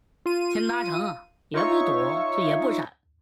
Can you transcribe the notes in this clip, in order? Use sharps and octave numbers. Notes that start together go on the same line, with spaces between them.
F4 D#7
D#4 F4 C#5 E5 C#6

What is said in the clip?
钱达成啊，也不躲，是也不闪，